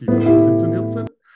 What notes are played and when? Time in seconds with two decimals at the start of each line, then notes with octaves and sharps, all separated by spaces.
0.08 A2 B3
0.26 E4 G4